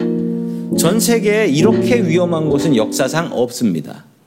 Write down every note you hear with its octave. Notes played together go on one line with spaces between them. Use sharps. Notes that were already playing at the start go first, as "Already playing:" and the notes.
Already playing: F3 A#3 D#4
F3 A3 C#4
A#2 F#3 A3 C4
B3 D4 G4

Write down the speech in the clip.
전 세계에 이렇게 위험한 곳은 역사상 없습니다.